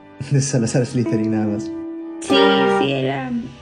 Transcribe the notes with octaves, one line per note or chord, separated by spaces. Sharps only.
E4
G3 G4 A#4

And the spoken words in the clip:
de Salazar Slytherin nada más. Sí, sí, era...